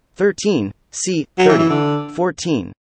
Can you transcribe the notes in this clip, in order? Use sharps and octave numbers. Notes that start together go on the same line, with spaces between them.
F#3
E3
E3
D3